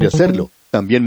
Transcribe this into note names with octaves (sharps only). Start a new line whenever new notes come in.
D#3
D#3
F#3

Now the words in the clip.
de hacerlo, también